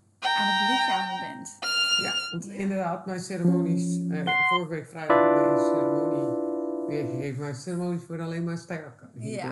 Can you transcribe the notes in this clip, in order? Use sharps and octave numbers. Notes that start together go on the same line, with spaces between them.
G5 A#5
F6 F7
F3 C#4
F#5 C6
D4 E4 F4 B4 D5 E5